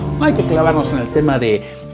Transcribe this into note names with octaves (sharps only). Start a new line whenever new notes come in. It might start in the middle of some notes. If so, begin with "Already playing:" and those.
Already playing: D2 D3 G3 F4
F1 F2 C3 F4
A#4
F2 F3 C5
A#4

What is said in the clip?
no hay que clavarnos en el tema de,